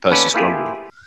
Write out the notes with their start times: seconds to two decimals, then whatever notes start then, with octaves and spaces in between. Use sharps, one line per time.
0.10 D#2 B3 C#4 A4 B4 D5
0.34 A3 A#3 E4 F4 G4 G#4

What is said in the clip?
Percy's grow room,